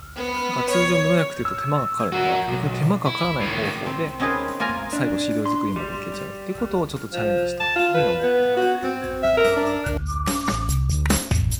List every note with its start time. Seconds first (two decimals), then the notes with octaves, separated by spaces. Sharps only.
0.16 B3
0.70 C#5
1.45 E6
2.12 F#4 A#4
2.47 B1
3.06 E4
3.40 A2 D#3
3.86 C4
4.20 C4 C#4 D#4 G#4 A#4 B4
4.60 A#3 F4 A#4 G#5 A#5
4.93 D4
5.46 C6
5.76 G3
7.13 F3
7.60 A5
7.76 F4
7.94 B4
8.23 B3
8.57 F#4
8.83 C4
9.23 E5
9.37 A#4
9.56 D4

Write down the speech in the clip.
なんか通常無農薬って言うと手間がかかるのが、逆に手間かからない方法で最後飼料作りまでいけちゃうっていうことをちょっとチャレンジしたいというふうに思ってます。